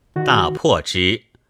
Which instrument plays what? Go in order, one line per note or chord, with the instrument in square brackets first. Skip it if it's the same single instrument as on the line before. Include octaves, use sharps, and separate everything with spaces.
[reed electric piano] D#3 F#4